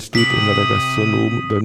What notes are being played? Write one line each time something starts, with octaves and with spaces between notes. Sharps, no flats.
C3 D#6 B6 F#7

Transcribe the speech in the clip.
steht immer der Gastronom dann